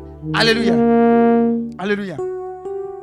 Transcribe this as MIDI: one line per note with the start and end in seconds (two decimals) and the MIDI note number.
0.23 0.46 51
0.59 1.76 58